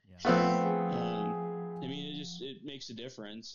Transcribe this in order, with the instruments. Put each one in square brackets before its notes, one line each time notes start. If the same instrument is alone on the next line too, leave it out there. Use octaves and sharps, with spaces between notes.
[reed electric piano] F3 F5 F#5 [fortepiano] A3 B3 C4
[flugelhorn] G#4